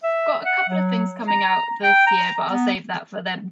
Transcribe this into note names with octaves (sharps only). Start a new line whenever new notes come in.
E5
F#5
F#3
A#5
G5
A#5
B3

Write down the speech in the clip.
Got a couple of things coming out this year, but I'll save that for them